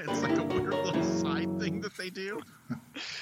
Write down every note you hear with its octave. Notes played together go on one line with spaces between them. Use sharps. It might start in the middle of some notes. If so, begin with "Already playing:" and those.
G2 D3 A#3 G4 B4
A#4
E4 G4
F#4 A#4
A#4 C#5
F#2 C#3 E3 A#3